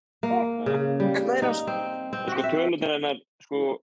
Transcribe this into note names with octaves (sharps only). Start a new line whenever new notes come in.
A#3
C#3
G3
D#4
C4
C4
F#4
E5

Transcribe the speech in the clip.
nei en meira sko. En sko tölunir hennar, sko,